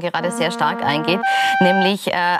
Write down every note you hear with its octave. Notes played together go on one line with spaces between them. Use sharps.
A#3
G5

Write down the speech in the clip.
gerade mhm. sehr stark eingeht, nämlich äh,